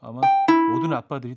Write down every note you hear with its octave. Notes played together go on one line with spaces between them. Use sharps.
G5
E4